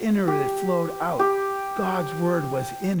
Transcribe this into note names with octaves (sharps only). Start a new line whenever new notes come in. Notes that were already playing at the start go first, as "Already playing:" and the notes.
G4
G4